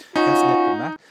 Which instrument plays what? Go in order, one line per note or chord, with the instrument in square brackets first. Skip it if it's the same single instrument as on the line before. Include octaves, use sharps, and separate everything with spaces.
[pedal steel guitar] C#4 F#4 [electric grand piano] D#4 [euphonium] F4